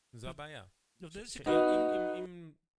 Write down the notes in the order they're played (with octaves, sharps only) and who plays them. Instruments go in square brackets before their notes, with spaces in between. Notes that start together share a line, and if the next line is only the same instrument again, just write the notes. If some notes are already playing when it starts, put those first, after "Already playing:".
[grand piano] D#4 F#4 B4